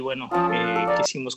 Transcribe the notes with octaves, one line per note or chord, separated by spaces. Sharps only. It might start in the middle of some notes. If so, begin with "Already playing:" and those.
F3 C#4 F4 A5 D#6
A4
F#6
A4
A4 D5 A#5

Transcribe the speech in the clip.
bueno, eh, quisimos